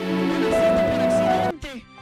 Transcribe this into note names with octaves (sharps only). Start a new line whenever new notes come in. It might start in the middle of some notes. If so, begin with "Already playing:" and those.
Already playing: F#3 C#4 E4 A4
G#2 F#3 B3 E5
E5
F#5